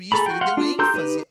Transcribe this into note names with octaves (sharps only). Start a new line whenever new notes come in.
G#4 A4 A#5 B5
F#4 G5
F5 F#5 C6
D4 F4
G4 A4 A#5 C6 G6
D#4 G4 B4